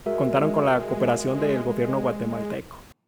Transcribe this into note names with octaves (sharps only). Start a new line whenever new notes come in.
G#3 F#4 A#4 E5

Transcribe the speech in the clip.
contaron con la cooperación del gobierno guatemalteco,